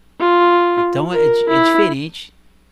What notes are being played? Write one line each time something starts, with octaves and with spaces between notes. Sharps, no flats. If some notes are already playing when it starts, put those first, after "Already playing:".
F4
A#4
E4